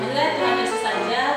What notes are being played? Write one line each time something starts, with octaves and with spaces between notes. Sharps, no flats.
G#3
C#4 F#4
A4
B2 G3 A#3 F4 G#4 D#5